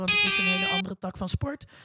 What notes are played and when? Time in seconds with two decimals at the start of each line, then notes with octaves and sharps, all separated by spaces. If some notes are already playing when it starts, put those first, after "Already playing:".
0.08 G#4
0.27 G4